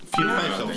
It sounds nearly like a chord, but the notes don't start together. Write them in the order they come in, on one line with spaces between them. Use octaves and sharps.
G5 E6 F#6